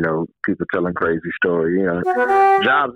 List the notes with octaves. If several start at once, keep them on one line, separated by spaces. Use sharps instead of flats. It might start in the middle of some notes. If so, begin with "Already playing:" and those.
F#4
B3
G4